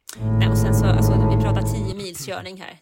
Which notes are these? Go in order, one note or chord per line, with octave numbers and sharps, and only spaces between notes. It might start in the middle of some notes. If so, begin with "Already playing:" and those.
G#1 A2